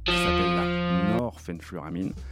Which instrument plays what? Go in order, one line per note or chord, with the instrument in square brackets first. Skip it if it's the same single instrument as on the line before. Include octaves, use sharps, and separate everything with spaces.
[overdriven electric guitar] F3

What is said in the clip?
qui s'appelle la norphenfluramine.